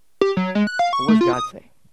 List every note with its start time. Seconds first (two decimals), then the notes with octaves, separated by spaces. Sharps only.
0.21 G4
0.37 F#3
0.55 G#3
0.67 F#6
0.79 F5
0.93 C#6
1.08 A3
1.21 F4
1.33 D#6